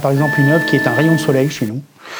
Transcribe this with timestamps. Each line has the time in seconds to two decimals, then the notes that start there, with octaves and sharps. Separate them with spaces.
0.19 A3 D#4 A5